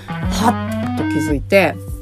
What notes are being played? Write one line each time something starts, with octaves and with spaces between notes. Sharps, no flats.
E3
F#3
A3
G#3
A3
B3
D#4